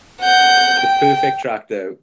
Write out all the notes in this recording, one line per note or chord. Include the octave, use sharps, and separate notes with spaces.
F#5 G6
G5